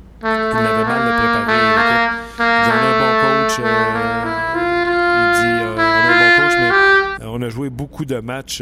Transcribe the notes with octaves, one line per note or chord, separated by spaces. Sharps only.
A3
A3
A#3
A3
A#3
A#3
A3
A3
A#3
E4
F4
F4
E4
F4
F4
G4